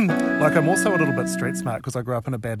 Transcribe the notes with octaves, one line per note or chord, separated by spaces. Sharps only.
B1 B3 C#4 E4 G#6